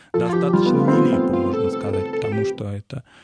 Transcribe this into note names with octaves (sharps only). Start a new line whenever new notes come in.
F3 A4
F4
F3 G4
G3 F4
B3
A3
C4
B3
C4
F4
A4
A4
A4
A4
A4
G4